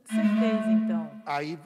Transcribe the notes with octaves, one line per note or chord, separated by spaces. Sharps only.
A3
G#3
A3